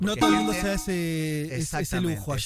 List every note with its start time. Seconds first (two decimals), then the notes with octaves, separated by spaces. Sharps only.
0.21 D#4 F#5 D#6